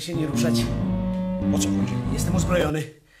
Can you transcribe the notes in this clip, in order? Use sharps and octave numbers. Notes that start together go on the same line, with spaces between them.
C#3
A#2
G#1
F#3
G2
G2
B2
G#1
E2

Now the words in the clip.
się nie ruszać. O co chodzi? Jestem uzbrojony,